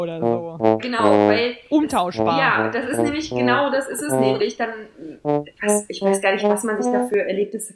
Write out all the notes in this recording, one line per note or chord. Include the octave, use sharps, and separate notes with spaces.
A#2
A2
G#2
A2
A2
A#2
B2
C3
D3
G#3
G3
G#3
B3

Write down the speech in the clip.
oder so. Genau, weil Umtauschbar. Ja, das ist nämlich genau das ist es nämlich. Dann, was, ich weiß gar nicht, was man sich dafür Erlebnisse